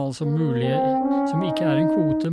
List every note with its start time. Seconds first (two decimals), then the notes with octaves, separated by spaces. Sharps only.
0.22 A#3
0.61 C4
1.01 C#4
1.40 D#4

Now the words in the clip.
altså mulige, som ikke er en kvote,